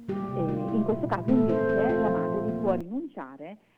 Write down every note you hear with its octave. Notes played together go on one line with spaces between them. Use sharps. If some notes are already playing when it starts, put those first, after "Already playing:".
Already playing: A#3
G3 G4
C3
A3 F4
E4
A#2
A#2
E3 A3 A4
A3 C4 C5
E3 A3 A4
E3 F4
F3
A#2
A#3